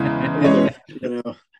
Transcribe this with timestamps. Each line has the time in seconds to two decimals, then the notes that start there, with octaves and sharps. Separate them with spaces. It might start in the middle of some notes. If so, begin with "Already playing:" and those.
Already playing: E2 C#3 G#3 E4
0.44 E3 G#3 C#4 C#5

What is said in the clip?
either, you know,